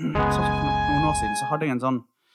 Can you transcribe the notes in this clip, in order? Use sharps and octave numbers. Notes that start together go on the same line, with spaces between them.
F#1 C#2 C#3 G#3 B3 G#5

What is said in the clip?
Sånn som for noen år siden, så hadde jeg en sånn